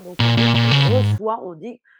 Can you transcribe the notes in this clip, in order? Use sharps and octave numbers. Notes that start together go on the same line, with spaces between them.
A#2
A#2
A#2
C#3
G#2